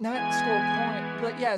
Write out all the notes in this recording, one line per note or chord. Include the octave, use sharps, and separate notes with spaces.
E3 G#3 B3 G#5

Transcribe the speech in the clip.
not score point but yeah